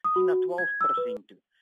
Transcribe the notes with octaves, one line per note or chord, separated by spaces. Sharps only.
D#6
F#4
G#6
E6
B4